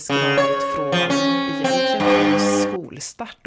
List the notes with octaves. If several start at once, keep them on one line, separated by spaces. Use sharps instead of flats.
C#3
C#5
F3
C#4
C4
G2